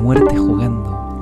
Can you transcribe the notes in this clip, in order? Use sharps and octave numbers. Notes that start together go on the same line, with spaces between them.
G#4
G4
D4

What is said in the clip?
muerte jugando,